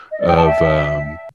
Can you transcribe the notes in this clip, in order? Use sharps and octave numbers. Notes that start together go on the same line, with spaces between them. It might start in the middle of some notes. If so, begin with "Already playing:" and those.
D#5
D5
G5
A5
E5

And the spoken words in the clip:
of um,